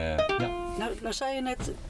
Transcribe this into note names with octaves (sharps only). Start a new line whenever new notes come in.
D#5
G4
F4